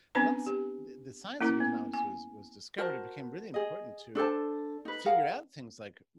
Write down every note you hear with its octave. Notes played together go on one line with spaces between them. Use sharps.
B3 C4 D4 B4 G#5 A#5
G4
A#3 C#4 E4 A#4 A#5
B3
G#5
F#4 A#4 C5 A5
G#4 D#5
D4 A4 C5 A5
D#4 B4
G#4 A#4 F5 F#5